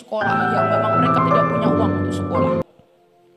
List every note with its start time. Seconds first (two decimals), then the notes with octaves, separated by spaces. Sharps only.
0.21 A1 A2 G3 G5 G6
0.31 E6
0.39 F#5 F#6
0.57 E5 E6
0.75 E5 E6
0.93 E1 E2 C3 E6
1.06 D6
1.18 C6
1.31 D5 D6
1.64 G1 F#2 D3
2.35 E2 C3 F#3 A3 C5 C6